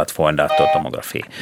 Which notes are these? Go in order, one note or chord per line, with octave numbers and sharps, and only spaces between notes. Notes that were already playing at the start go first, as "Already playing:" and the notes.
D#5 G5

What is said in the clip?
att få en datortomografi.